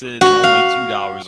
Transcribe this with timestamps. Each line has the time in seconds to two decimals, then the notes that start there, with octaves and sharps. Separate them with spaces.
0.21 F#4
0.44 F5